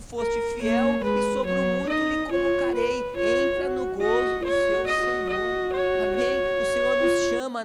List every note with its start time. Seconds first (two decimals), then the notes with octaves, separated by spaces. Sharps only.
0.19 A#4
0.61 A#3 C#5
1.03 G#3 B4
1.46 F#3 C#5
1.89 D#4 D#5
2.31 F4 C#5
2.75 B4
3.16 F4 C#5
3.59 F#4
4.01 F#4 D#5
4.44 F4 C#5
4.73 F#4
4.87 D#5
5.02 F#4
5.29 D#5
5.73 C#5
6.15 C#5
7.00 F4